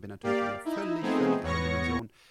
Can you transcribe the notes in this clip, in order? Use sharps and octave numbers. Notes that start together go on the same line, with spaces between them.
A#3 G4 D5 F5
D#4 E4
F3 A3 B3 C4 D#4 G#4
E2 B3 C#5 C#6 A#6 C#7